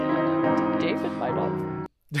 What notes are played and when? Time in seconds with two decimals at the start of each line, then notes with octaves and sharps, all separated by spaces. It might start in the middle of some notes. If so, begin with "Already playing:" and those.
Already playing: F#2 D#3 F#3 C4 D#4
0.09 E4
0.15 C4 D#4
0.39 E4
0.43 G#2 E3 C4 D#4
1.28 F#2 D#3 F#3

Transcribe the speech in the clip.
Yolanda, I'll take it. David, my love. Mm.